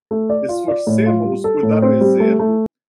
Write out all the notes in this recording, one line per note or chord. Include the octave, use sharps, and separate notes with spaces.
A3
D5
F4
D5
A2
F4
G3
A4
A2
C4
G3
A3
A3